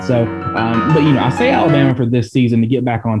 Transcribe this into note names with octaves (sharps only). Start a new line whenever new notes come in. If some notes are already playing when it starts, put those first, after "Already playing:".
Already playing: F#2 F#5
E3
F#2
E3 E6
E3 F#6
F#2 D#6
E3 A5
F#2
F#2
E3 G#5
E3 F#5
E3 E5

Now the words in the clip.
So, um, but you know, I say Alabama for this season to get back on